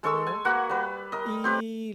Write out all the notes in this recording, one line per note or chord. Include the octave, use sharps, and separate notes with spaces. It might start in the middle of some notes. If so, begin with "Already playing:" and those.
G#3 A4 C#6 E6
G#5
A#3 F#4 B4 F#5
G3 B4
A#4 D#5
C4 G4 B4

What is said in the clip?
tenemos. Y